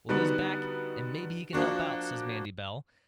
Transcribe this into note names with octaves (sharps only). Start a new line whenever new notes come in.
D3 G3 B3 D#4 F#4
F3 A#3 D4 F#4